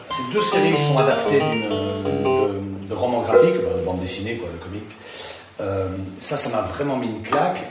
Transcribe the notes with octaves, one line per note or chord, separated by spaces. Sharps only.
C6
C5
G3
D3
G#4
A#3
G#2
D#3
A#4
A3
C#2
C3
F#4 A#4 B4